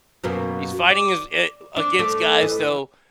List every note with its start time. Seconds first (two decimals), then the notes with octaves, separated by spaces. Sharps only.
0.24 F#2 B2 A#3
0.90 D5
1.76 D4
1.99 A3 D5
2.42 E3 D#5